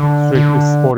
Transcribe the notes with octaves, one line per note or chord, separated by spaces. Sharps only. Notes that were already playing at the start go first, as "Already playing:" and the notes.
Already playing: D3
D3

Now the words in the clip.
Sürekli spor